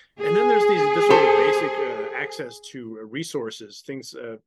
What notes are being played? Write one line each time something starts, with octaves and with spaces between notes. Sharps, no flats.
G#4
G4 A4 C5